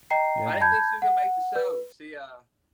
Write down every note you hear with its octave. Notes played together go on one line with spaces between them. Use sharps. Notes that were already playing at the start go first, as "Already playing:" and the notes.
D#5 G5 A#5 C7
A5 B5 G6 G#6
F#5
B4